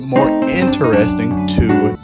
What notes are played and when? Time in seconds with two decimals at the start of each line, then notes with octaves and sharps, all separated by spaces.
0.16 A3 C4 D#4
0.42 C4
0.55 G2
0.62 C4
0.67 D4
0.84 D#4
0.92 F#2 D4
1.31 F#2
1.69 A2 D4 F#4